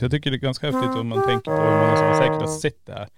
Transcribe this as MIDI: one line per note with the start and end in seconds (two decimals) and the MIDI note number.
0.71 1.00 60
1.14 1.35 67
1.48 2.54 51
1.48 2.36 73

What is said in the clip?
Jag tycker det är ganska häftigt om man tänker på hur många som har säkert har sett det här.